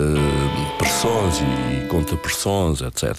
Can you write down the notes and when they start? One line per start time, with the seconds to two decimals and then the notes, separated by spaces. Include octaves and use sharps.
0.17 C#2 C#3 A4 B4
0.85 C2 G#3 E4 B4 F5
1.32 D4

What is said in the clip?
pressões e contrapressões, etc.